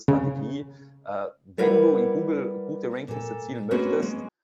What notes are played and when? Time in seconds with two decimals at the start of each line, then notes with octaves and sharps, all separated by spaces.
0.08 C#3
1.58 G3 E4 A#4 B4 D5 F#5
3.08 A#2 A4
3.71 G#3 A#3 B3 C#4 D4 F#4
4.02 G#3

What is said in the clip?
Strategie, äh, wenn du in Google gute Rankings erzielen möchtest,